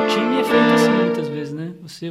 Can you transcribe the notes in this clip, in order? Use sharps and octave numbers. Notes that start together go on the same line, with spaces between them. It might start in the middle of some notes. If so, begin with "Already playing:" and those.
Already playing: F3 A3 D4
A4
E3 A#3 D4 A#4